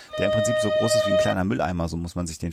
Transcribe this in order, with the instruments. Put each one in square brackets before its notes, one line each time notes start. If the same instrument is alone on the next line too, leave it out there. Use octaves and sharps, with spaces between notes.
[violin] D#5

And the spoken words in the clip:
der im Prinzip so groß ist wie ein kleiner Mülleimer, so muss man sich den